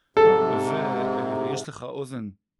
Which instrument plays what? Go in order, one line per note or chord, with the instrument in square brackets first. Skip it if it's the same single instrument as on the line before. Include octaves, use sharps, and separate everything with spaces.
[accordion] G#2 C3 [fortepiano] A4